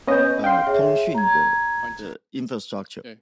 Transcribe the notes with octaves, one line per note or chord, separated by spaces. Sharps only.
B3 C#4 B4 D#5 G6
F5 G5 C6 F6
G#4 C#5 E5
A#5 G#6